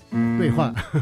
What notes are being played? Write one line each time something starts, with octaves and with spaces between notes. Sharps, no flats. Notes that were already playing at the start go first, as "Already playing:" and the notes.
A#2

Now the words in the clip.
呃对话、